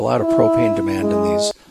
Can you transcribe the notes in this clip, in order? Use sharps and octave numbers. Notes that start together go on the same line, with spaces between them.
E4
G#3